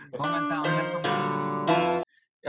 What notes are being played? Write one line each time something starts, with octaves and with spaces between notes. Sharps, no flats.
D4
D#3 F3 C5
A#2 D3 F#3 G3
F2 E4 F4 B4 A5